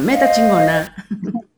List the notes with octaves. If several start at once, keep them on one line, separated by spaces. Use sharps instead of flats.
C5 D#5 F5